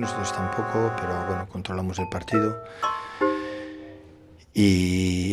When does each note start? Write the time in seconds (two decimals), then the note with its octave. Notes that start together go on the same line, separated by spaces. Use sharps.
0.01 G#3 C4 F#4 C#5
1.99 A5
2.31 A#4 E5
2.83 D#5 A5 C6 C#6 E6
3.21 D#4 G4 C5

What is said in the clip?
nosotros tampoco, pero bueno, controlamos el partido. Y